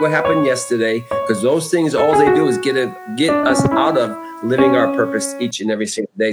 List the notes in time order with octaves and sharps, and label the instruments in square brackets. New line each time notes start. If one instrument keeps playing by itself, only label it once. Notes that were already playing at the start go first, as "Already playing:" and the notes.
Already playing: [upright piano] B4
C#5
C#5
A4
G#4
F#4
D4
D4
C#4
E4
C#4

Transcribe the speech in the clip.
what happened yesterday, because those things, all they do is get a, get us out of living our purpose each and every single day.